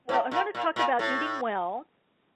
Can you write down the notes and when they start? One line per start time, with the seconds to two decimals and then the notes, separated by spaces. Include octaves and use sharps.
0.09 A2
0.31 A#2
0.55 A#2
0.76 A#2
0.99 A2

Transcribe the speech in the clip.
Well, I want to talk about eating well